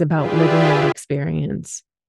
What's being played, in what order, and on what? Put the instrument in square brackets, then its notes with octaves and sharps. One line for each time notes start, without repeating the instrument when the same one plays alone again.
[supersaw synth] F4 G4 G#4 B4 D5 E5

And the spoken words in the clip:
about living that experience,